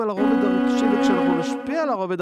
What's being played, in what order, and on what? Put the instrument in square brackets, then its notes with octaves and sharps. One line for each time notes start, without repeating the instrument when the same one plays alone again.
[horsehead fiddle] B3 C#4